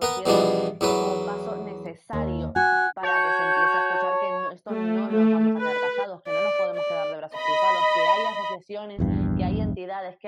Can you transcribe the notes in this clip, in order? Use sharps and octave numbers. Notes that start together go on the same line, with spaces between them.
B3 A#4 B4
E2 B2 E3 F3 G3 D4
E2 E3 F#3 B4
D#2
F#4 F#5 G#5
F#4 C#5 A5 G6
A3
A3
B4
D5
D5
D#5 B5
A#1 E2 G2